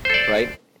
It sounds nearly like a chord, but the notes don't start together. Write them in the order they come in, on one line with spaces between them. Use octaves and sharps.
C5 A4 D5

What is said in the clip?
right?